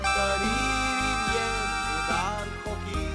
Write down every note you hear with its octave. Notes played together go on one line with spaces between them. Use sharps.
G5 D6 E6